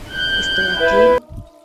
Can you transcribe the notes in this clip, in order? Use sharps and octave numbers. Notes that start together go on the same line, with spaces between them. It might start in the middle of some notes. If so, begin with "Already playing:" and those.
F#6 G6
E4 B4